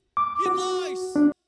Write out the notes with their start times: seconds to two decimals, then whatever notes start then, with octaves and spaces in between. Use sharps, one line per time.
0.17 D6
0.46 F#4
1.16 D4